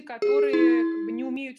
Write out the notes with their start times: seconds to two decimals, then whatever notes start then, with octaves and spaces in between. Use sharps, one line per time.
0.22 G#4
0.53 E4